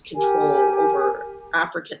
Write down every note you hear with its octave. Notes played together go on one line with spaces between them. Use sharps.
G4 A#4 G#5